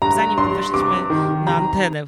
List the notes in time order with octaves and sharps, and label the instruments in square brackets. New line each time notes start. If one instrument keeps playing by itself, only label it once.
[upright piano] G2 A#5
G2 C6
C3 D6
D#3
C3 A#5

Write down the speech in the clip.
zanim weszliśmy na antenę,